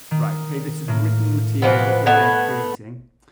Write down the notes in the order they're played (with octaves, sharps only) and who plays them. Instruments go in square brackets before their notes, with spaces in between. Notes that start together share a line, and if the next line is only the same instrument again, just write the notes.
[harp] D#3
A2 A#3
[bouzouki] E3 F3 B3
[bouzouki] A3 B3 A5 [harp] G#6